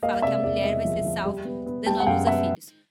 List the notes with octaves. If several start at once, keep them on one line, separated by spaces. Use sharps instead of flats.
A#3 D#5 F5
F5
C3 D5 E5
E2 D5
E2 D#5
F3
F3
G3
B3
B3
G3 G5 A5
F#5
F#2 F5 G5
B3 E5 F#5